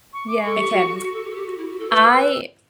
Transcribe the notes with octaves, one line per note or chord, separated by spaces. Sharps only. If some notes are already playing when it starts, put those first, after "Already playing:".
C#6
D6
C#6
A4
G4
F#4
F#4
F#4
A4
G4
A4
G4
F#4
E4
F#4
A4
B4 E6
B4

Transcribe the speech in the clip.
Yeah. It can. I